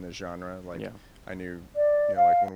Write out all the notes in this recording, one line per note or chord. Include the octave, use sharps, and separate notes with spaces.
D5
F5